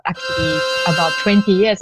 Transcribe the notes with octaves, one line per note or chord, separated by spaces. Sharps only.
C5 E6 F6 G6